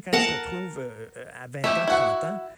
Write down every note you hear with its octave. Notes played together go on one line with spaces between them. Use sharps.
A#4 F#5 A5
A3 E4 G4 E5
E4 F#4 F#5